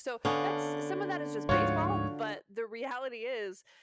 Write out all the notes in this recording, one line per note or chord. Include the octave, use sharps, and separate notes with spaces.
D3 B3 C#4 F5
D2 G#2 F3 F4 F#4 C#5